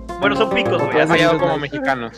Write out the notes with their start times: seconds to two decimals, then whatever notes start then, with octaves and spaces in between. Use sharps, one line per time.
0.09 F4
0.22 C#3
0.35 C4
0.51 G3
0.65 A#2
0.79 A4
0.92 B3
1.12 C5
1.28 A4
1.39 C#4